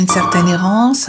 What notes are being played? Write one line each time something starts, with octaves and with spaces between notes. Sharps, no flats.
D6
C#6
F#6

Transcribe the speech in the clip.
une certaine errance,